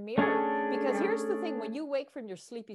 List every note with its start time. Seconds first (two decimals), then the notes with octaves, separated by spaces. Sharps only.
0.18 A3 C#4 D4 G#4 A4